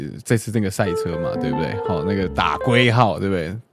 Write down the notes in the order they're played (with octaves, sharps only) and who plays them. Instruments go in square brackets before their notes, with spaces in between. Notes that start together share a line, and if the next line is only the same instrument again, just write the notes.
[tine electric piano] A4
C5
B3
A5
A#4
A4
C#2
C6
C5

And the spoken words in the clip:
这次那个赛车嘛，对不对？好，那个打龟号，对不对？